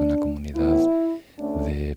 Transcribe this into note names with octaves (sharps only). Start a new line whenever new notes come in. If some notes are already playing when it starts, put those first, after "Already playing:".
Already playing: D4
A2 E3 B3 E4
D2 D3 A3 C#4 D4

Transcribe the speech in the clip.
una comunidad de